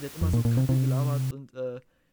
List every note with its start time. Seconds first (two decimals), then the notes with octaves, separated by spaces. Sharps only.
0.21 F2
0.33 A#2
0.45 A#2
0.57 C3
0.69 C3